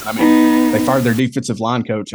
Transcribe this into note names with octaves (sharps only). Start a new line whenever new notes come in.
B3 D#4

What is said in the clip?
And I mean, they fired their defensive line coach.